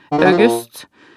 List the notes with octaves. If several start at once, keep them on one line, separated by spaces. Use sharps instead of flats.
D3
D#3
D3
F3
A#2